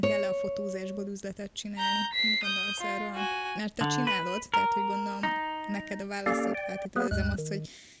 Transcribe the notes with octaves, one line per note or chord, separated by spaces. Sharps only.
C#5
A#5 G6
B6 C7
D#6 G6
F4
F#4 G#5
D3
B4
A#4
D#4
A#3 C#4 G4 A4 D5 F5
D5 G5
A#3 B3 G#4 B4
D2 G2 G#3 F#6
D#3